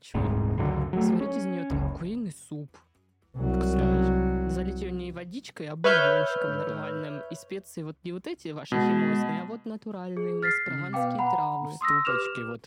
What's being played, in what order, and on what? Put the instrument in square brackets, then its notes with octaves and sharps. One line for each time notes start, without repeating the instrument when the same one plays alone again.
[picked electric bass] D#1 C2 G#2
C#2 F#2 D3
F#3 A3
C#4
F#1 C#2
[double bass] C2 F#3
[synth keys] B4 C#5 E5 F6 G6
[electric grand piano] B2 [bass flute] G#3
[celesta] G#4
F6 A6 B6 C7
B4 F5 G5 D6
F#5 A#5 B5
C6 D#6 E6 A#6
G4 B4 D6 F6 E7 F7